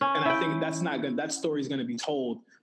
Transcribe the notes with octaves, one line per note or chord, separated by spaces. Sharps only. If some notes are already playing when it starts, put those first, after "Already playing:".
C#4
E4 G5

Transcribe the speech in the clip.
And I think that's not good. That story is going to be told